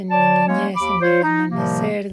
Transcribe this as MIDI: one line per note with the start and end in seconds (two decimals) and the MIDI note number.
0.11 0.44 50
0.11 0.44 73
0.11 0.44 74
0.11 0.44 81
0.47 0.66 54
0.47 0.66 56
0.47 0.66 58
0.47 0.66 61
0.47 0.66 73
0.76 0.97 39
0.76 0.97 83
0.76 0.97 86
1.02 1.22 65
1.02 1.22 72
1.02 1.22 73
1.23 1.43 63
1.50 1.89 45
1.50 1.89 48
1.50 1.89 51
1.50 1.89 53
1.50 1.89 55
1.50 1.89 58